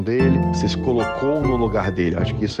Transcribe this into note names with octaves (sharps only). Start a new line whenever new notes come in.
E2 D#3 F3 A3 A5 E7
C#5 D5 F5 A5 C6 F6
G#1 B2 F#4 C6
A6
C#2 A2 C3